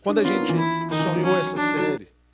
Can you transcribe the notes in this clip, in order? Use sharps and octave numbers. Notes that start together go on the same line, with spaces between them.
D4
C#4
B3 F4
A#3
F3
E3
E4
D#3 D#4
E3
F3
F#3
C#4
D4
F#3